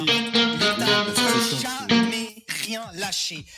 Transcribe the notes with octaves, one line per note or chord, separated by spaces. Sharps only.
A#3
A#3
G#3
G#3
B3
A#3
A#3